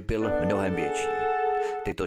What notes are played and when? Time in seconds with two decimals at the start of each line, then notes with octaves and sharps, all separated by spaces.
0.21 B3 D4 A4
0.73 G#4 F#5